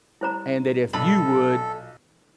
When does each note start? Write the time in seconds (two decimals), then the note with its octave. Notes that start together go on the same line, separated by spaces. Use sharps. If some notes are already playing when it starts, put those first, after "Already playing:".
0.21 G3 C4 E4 C5 A#5
0.93 B1 A#2 D4 F4 A4 B5